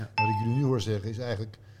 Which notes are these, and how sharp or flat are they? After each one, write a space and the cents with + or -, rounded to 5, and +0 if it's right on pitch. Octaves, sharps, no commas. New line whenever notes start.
A5 -5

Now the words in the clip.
En wat ik jullie nu hoor zeggen is eigenlijk